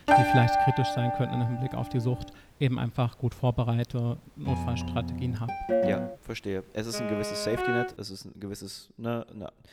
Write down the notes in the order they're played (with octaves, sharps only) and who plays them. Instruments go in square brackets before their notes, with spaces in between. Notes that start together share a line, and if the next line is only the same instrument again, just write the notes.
[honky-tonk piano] D4 G5
[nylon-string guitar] F2 B2 G#5
[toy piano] B5
[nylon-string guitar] G5
[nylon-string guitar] A#3 [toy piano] F4 C#5 F5
[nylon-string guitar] A2 F#3 B3 [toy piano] F5
[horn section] G#3
F#4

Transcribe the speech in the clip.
die vielleicht kritisch sein könnten im Hinblick auf die Sucht, eben einfach gut vorbereite, Notfallstrategien habe. Ja, verstehe. Es ist ein gewisses Safety Net, es ist ein gewisses, ne, eine,